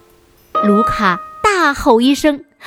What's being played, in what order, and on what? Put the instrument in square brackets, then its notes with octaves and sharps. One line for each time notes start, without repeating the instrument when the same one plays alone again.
[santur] D#5